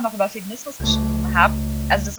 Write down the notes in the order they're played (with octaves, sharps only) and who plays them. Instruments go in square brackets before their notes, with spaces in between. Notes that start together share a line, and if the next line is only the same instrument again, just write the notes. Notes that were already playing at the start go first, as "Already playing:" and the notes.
[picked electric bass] C#2 A3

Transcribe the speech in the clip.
noch über Feminismus geschrieben habe, also das